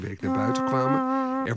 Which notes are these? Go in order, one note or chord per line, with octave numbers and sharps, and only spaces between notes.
C4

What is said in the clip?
week naar buiten kwamen. Er